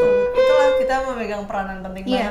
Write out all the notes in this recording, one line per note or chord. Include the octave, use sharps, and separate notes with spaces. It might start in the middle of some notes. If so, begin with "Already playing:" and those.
Already playing: B4
C5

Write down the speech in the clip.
betul, betul. Itulah kita memegang peranan penting Iya.